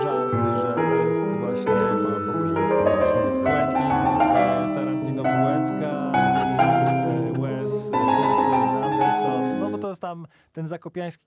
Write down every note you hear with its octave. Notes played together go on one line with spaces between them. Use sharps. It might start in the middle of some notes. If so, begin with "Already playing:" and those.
Already playing: G4 A4
B3
A#2
B3
E3 G#4 A#4
E3
G3
B3
G3 A4 B4
G#2
G#2
E3
G3 G#4 A#4
C5 D5
D#2
C#5 D#5
D#2 C5 D5
C4
D#2 E5 F#5
C4
G5 A5
D#2 F#5 G#5
G5 A5
D#3
F5 G5
G3 D5 E5
D#3
D#3
C3
C4 E5 F#5
D#3
G3
C4
C2 F#5 G#5
C3
E3 F5 G5
C3
E3
C3
G#3
G#3
C4 A5 B5
G#5 A#5
G#3
A5 B5
C4 G#5 A#5
G5 A5
G#3
D#3 G#5
A5
G#3 F#5 G#5
C4
G#2